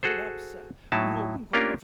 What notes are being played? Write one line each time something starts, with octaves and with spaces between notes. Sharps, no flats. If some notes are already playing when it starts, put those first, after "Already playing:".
F#4 G#4 A4 C5
A2 F#3 D#4 E4 A5
A#3 C#4 D4 F4 G4 A#4